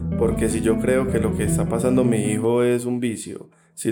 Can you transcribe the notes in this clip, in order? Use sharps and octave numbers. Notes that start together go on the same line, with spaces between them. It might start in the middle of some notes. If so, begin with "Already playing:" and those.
Already playing: E2 B2
G3
F#1
A3
F#1 B3
A3
B2
G3
E2 G3
F#3
F#1
E3
E1 F#3
G3
C3
A3
B3